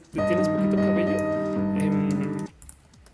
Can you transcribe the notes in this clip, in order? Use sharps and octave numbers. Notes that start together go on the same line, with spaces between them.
G2 D#5
D#3
G3
G2 D#5
G2
D#5
D#3
G3
G2
G2
D#3
G3